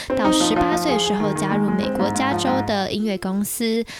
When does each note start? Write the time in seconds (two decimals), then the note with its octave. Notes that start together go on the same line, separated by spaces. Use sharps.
0.10 C4
0.25 D#4
0.40 F3
0.56 F3
0.72 F3
0.89 G#4
1.04 G#4
1.20 D#3
1.36 D#3
1.51 G#3
1.68 G#3
1.83 C4
2.00 G#2
2.15 G#2
2.31 F3
2.47 G#2